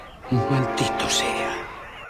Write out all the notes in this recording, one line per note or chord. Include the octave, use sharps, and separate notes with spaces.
A2 C#3 F4 G4